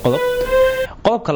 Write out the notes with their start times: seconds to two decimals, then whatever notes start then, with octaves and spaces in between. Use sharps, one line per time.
0.12 B4
0.44 C5